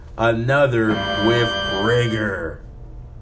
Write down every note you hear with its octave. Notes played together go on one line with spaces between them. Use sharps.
G#1 G2 D5 G6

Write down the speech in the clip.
another with rigor.